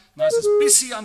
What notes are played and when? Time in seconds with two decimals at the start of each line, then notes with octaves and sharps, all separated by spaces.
0.20 D#5
0.32 A#4
0.43 G#4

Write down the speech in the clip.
dann heißt es, bis sie an